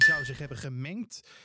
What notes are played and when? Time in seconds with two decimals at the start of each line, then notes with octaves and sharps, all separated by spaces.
0.01 A6